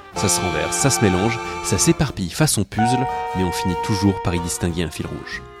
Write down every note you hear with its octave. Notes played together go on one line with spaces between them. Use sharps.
F3 A4 G5 D6
A#4 F#5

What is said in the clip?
Ça se renverse, ça se mélange, ça s'éparpille façon puzzle, mais on finit toujours par y distinguer un fil rouge.